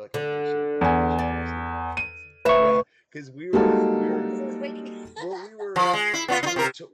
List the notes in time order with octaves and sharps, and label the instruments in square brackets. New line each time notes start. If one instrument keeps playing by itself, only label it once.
[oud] D3
[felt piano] E2 G#5
[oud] D5
[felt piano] D#7
[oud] D2 C#5 E5 [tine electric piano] B4 C#6
[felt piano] G3 G#3 A#3 D#4 F#4 A4
[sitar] F3
G#3
E4
B3 D4 F4
D#4 F4
C3 A#4